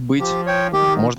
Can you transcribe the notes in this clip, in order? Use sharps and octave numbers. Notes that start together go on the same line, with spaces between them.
F3 G4
C#5 G5
D#3 G4